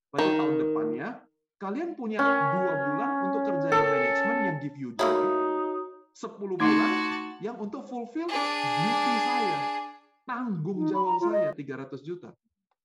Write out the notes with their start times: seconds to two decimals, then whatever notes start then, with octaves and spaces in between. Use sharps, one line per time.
0.18 D#3
2.19 C#4
3.72 A4
4.99 A3 A#3 D#4 E4 F#4 C#5
6.60 A3 D#4 F#4 A5 C6 D6 G#6
8.29 D4 G#4
10.76 D#4
10.94 B5
11.05 A#5
11.21 F4
11.32 D#5